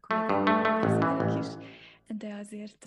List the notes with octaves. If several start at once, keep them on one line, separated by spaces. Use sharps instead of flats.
A3
G2
A3
A3
A1
E3
A1